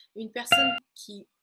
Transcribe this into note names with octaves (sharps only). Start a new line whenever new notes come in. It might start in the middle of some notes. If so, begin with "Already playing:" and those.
F5